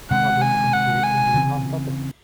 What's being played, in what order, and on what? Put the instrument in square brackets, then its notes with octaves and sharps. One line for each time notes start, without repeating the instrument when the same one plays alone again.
[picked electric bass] C3 D#3 G#3 C4 [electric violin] F#5
[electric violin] G#5
F#5
G#5
[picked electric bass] C#3 E3 C4